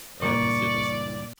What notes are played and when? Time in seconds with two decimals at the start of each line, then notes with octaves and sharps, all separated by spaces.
0.22 C#2 G2 A#2 E3 A#3 D5 C#6